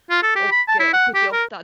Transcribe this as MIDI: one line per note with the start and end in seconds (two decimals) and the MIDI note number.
0.10 0.19 65
0.23 0.33 69
0.36 0.47 67
0.51 0.62 83
0.68 0.77 81
0.80 0.91 64
0.93 1.08 78
1.15 1.26 67
1.33 1.44 70